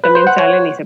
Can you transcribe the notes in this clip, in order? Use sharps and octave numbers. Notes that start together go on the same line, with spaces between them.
B4
C5
F#5
C#5